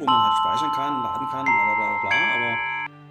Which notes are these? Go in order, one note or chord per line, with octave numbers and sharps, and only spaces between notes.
A5 C6 E6 F#7
A#5 C7
G#6 C#7 D7 F#7